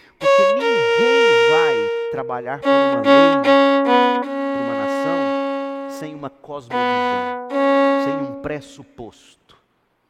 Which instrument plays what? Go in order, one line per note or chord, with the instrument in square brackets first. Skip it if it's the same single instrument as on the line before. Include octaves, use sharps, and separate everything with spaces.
[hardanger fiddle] C#5
A#4
C#4
C#4
C#4
B3
C#4
B3
C#4